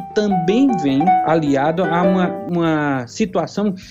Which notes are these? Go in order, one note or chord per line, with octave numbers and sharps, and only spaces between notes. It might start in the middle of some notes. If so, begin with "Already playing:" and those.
Already playing: G5
A4
A4 F#5
F#4
F#4 G5
A4 E5
G5
E4 F#5
A4
E4
A4
G4 B4
E4 D5
G4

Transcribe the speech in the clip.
também vem aliado a uma, uma situação